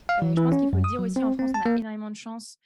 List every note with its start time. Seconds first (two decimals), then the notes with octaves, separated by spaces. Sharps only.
0.09 F5
0.22 E3
0.37 E3
0.52 C#4
0.73 F#2
0.84 D#6
0.99 F#3
1.16 C4
1.39 C4
1.54 A5
1.66 A#3